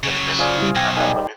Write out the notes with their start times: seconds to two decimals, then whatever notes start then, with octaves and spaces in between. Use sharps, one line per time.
0.03 C#3 F#3
0.39 F4 G#4 C5 D5 F5
0.58 G3 E4
0.75 B1 G5 G#6 A#6
0.96 D#3 G3 G#5